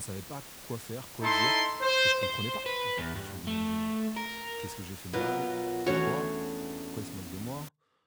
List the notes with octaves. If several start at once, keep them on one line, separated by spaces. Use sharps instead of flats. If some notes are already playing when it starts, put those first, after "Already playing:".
D#4 E4 A4 C6
C5
C5
B4
E2
G2
A3
A#4
B2 F#3 F4 A#4 B4
E2 A3 C#4 D4 F#4 C#5